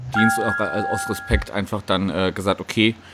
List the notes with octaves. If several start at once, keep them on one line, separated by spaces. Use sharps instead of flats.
G5 F6 G#6